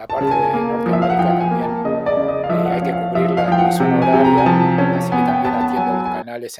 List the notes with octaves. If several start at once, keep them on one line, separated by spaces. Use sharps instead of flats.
A5
C#3
A5
G#5
A#3
F3
E5
F5
F#5
F3 G5
G#5
A#3
A5
C#3 D#5
D5
C#3
D#5
F5
F3 E5
F#5
F5
C#4
F5
F3 E5
F5
F3 G5
F#5
C3
G#5
C3
A#5
G#5
F3 A5
C#4
B3 G#5
G5
B3 A5
A5
F#3 G#5
G#5